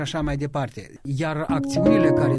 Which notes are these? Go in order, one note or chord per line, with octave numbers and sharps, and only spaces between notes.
C#4
C3 D#5
D#4 F4 C#5
F4
B2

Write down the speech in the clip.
așa mai departe. Iar acțiunile care